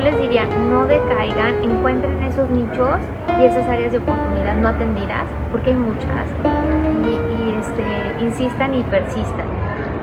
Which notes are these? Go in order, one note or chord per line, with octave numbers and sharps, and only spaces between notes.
A#4
G#4
B4
G#4
F#4
F4
D4
D4
D#4
D#4
A#4